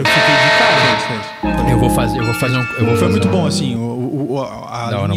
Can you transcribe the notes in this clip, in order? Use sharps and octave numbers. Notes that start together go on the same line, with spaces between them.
A3 D#4
A#1 F3 G#3 D#4 G#5 A5
D6 F6 A6 C#7 E7
G2 A#3 A4 A#4 D#7
E3 F#3 G3